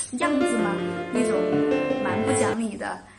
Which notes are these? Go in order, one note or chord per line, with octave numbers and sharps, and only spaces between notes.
D4
F4
F3
F3
F4
A3
D4
D3
C4
C4
A2
A2